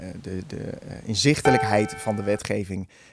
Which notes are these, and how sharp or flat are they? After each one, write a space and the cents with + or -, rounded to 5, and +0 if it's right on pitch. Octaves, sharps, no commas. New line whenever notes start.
A4 -5 G5 -35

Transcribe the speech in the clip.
de, de uh, inzichtelijkheid van de wetgeving